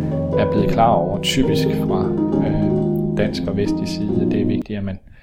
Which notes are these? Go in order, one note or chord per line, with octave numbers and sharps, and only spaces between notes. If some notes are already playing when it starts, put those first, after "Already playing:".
Already playing: F1 F2 D#3
C#5
B4
F2 D#3 F#3
F2 D#3 G#3 A#4
G#4
F#4
F4
D#4
D#2 D#3 G#3 C#4
D#4
F4
F#4
F4
F2 F3 G#3
D#4
B1 B2 F#3 F4